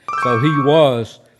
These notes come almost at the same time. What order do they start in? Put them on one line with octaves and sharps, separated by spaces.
D6 E6 G6 C#6